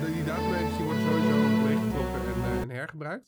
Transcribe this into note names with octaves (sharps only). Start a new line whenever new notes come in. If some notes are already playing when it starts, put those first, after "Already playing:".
Already playing: E2 D3 A3
A4
A2 F#3 A3 B4
C2 B2 F#3